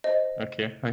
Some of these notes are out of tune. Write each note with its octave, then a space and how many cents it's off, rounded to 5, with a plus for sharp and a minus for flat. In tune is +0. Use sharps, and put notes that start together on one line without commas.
C5 +0 D#5 +0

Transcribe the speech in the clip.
Okay,